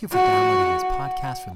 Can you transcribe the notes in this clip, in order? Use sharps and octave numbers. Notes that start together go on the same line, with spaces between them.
F#4